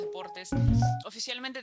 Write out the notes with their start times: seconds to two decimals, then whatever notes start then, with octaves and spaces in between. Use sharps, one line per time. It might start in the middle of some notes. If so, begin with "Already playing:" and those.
Already playing: G#4
0.23 G#5
0.52 A#2 C#4
0.68 A#2
0.82 F#5